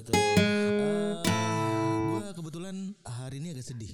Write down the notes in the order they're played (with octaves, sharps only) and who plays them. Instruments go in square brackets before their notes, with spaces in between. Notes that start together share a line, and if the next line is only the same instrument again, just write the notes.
[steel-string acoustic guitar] G#4
G#3
A2 E4